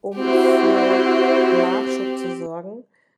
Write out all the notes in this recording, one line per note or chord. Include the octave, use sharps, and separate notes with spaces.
C4 E4 F#4 G4 C5